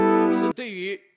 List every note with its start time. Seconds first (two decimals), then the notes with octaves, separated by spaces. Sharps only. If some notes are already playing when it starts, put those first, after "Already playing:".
Already playing: G3 B3 E4 A4